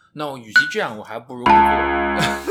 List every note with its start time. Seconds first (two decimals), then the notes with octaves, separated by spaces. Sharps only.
0.56 F#6
1.46 C#2 A5 B5